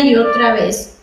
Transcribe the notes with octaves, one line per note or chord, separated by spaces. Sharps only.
D5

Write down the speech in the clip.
y otra vez